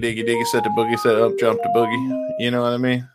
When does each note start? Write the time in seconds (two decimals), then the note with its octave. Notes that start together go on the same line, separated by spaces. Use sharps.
0.21 A#4
0.34 A#5
0.56 G#5
0.94 D#6
1.13 G4
1.39 A#4
1.59 F5
1.80 B5
1.93 C4
2.10 D#5